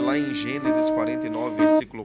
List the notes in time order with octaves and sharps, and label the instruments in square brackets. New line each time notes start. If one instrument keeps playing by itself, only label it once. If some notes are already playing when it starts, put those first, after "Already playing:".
Already playing: [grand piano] D4
D#4
D#4